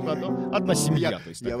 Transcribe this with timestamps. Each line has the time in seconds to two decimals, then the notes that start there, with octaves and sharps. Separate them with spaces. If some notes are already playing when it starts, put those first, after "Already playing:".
Already playing: C3 F#3 B3
0.28 C3 F#3 B3
0.67 F#2 D3 A3 E4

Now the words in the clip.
Одна, семья, Я, то есть я такая.